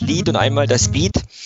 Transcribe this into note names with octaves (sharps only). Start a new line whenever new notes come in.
G2 D3 A#3
A3
G#3
A2 A3
A2 A3
E2 G#2 B2 G#3